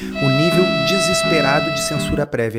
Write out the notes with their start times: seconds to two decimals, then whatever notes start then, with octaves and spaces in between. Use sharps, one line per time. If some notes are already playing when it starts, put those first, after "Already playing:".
Already playing: G3 C4 D#4 F#4
0.15 E5
0.51 E3 G#3 C#4 E4 G4
1.23 E3 G#3 C#4 F#4 A4
1.95 D#3 G3 A#3 D4 G4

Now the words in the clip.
o nível desesperado de censura prévia.